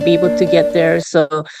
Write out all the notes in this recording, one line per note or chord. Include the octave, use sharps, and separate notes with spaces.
D4
A#3
D4
D4